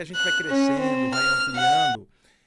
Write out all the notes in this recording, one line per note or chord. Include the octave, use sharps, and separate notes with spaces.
F#6
C#4
C4
F6
F#5